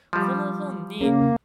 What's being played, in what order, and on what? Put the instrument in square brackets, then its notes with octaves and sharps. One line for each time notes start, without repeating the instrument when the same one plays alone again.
[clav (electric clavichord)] F3 G3
[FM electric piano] C#3 [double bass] A#3